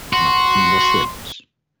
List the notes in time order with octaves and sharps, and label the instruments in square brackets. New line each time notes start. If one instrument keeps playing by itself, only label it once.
[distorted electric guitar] F#4 [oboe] C6